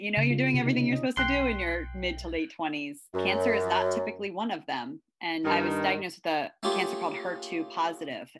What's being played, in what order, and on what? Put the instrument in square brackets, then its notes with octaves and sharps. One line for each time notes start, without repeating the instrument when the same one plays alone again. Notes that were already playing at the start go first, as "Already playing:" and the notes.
[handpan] C#3
F4
C3
D#4
C#4
D#5
[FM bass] B1 [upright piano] G5 F#6 C7 [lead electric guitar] C6
[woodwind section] F#2
[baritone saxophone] G2 [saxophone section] D#3
[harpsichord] A3 A#3 C#4 F4 G4 G#4